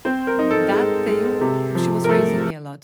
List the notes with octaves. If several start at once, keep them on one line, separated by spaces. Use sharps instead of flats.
C4 C5
A#4
D#4
A4
G#3
G#3
C3
F3
A#4
A3 A4